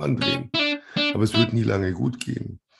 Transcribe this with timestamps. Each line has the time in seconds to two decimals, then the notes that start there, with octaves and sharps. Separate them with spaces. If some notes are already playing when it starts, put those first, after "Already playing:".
0.22 C#4
0.54 E4
0.59 D4
0.97 D4
1.34 E4